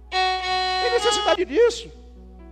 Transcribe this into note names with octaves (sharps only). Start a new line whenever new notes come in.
F#4
F#4
G#4